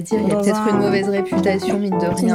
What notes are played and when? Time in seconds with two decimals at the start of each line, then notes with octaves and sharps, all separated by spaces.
0.11 F#2 E3 A4
0.71 E2 C3 E3 F#4
0.87 F#4
1.02 G4
1.17 F#4
1.32 F#2 E4
1.36 E3
1.47 G4
1.62 F#4
1.92 G2 E3 A4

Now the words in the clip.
dire, il y a peut-être une mauvaise réputation mine de rien.